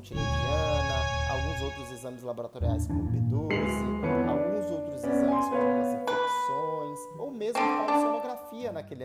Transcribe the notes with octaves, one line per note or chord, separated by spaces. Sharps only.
D#1 G#1 D2 C#5 G#5
E2 A2 B3 D4
D1 F2 E3 D4
G#1 A#2
D1 G#3 B4 C7 F7 F#7
F2 E3 B3 B4 C#5 C#7
D4
B3 C#4 D5
G#5 C6
B3 B4 C#5 F5
B4
D3 C4
D4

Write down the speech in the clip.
tiroidiana, alguns outros exames laboratoriais como B12, alguns outros exames com algumas infecções, ou mesmo polissonografia naquele